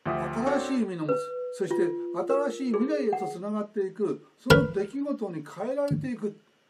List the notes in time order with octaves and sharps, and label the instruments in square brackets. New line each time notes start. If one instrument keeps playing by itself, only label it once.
[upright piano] D2 F3 G4 E5 D#6
C4 D4 F#4 A4 C5 C#5
[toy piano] B4
F4
A#4
G#4
F#5
[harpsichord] A#4 B4 B5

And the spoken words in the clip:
新しい実の持つそして新しい未来へとつながっていくその出来事に変えられていく。